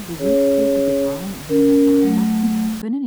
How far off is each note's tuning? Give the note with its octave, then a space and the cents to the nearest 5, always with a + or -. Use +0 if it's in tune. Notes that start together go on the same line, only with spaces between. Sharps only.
C#4 +0 G#4 +0 C#5 +0
C#4 +20 A#4 +0
F#3 +0 A3 +0